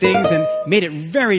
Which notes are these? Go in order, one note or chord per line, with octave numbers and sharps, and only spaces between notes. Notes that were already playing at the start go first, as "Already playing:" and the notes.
B4
F5
D#5